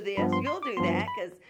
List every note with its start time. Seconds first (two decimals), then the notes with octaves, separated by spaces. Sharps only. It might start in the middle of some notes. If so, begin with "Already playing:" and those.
0.17 G2 F3 B3 B5
0.33 C6
0.47 C6
0.63 D6
0.77 G2 F3 B3 C6
1.08 B5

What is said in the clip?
this, you'll do that, because